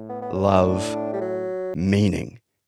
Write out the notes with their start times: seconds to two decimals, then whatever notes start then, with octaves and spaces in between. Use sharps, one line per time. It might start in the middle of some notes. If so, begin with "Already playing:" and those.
Already playing: A2
0.09 B3
0.22 B3
0.34 C#4
0.47 A2 D4
1.13 G3
1.21 F#3